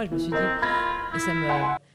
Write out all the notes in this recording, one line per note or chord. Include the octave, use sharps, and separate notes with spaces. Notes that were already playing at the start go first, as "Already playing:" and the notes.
E3
C4 A#4 D#5
F4 B5 G#6 A#6
E4
F#5 G#5 C6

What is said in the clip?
Et je me suis dit, oh, et ça me,